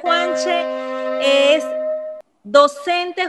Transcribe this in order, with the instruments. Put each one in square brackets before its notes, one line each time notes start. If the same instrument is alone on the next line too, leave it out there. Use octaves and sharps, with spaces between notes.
[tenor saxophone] C4 [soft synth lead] D#5